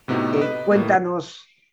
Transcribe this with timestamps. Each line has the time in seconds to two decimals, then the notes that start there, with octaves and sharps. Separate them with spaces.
0.08 A2 C3 B3 D#4 F#4
0.40 B4 D#5
0.71 A2 A#3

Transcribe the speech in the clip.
eh, cuéntanos